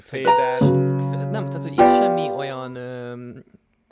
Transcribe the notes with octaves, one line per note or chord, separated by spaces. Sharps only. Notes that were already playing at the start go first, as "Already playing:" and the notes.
B4 A#5
C#3 F#3
B3 F4 G4 D5